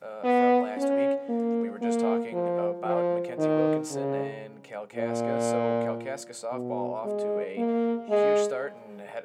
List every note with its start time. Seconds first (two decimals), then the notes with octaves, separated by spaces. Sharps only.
0.24 B3
0.77 C#4
1.29 A#3
1.81 A#3
2.33 F3
2.85 F3
3.38 D#3
3.90 C#3
4.95 A#2
6.52 B2
7.05 G#3
7.57 A#3
8.10 G#3